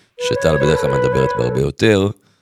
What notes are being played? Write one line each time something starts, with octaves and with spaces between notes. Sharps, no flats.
B4
C#5
C#5
B4
A4
B4
C#5
B4
A4